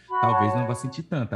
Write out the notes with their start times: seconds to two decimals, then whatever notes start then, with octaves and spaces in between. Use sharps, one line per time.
0.09 F#4 B5
0.20 F#5
0.29 C#5 A5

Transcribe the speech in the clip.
talvez não vá sentir tanto.